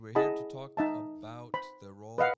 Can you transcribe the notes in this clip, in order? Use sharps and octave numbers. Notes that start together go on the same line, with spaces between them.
E4 G#4 D#5 F#5 A5 B5
D#4 E5 A5
C5 B5
B4 D#5 F5 F#5